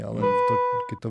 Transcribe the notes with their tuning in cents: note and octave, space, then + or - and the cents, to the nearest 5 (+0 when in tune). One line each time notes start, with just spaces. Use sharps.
B4 +0